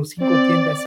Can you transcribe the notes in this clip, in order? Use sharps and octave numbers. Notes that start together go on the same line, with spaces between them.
C4 D5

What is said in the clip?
o cinco tiendas